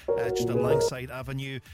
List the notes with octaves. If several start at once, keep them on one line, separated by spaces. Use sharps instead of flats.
A#4 C#5
F#4 A#4
A#2
G#4 B4
D#5
A#4 C#5